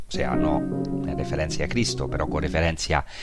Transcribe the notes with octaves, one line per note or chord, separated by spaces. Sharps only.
F#3
C#3 D#4
F#3
C#3
F#3
C3 F4
D#3
F#3
C3
C3 F#4
D#3 D#4
F#3 C#4